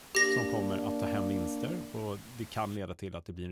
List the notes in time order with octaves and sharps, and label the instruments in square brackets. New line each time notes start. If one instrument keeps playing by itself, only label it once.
[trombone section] A#3 D4 [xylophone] G4 A#6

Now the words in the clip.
som kommer att ta hem vinster och det kan leda till att det blir en